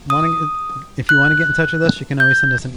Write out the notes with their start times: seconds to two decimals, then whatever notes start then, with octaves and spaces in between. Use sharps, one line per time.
0.10 D#6
1.09 F#6
2.20 G6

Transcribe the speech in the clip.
want to, if you want to get in touch with us, you can always send us an